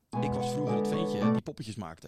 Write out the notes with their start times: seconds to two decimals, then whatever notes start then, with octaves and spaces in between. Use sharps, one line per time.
0.13 B2 G#3 B3 G#5
0.40 F#5
0.67 D3 G#3 B3 D5
0.93 C#5
1.21 B2 A3 D5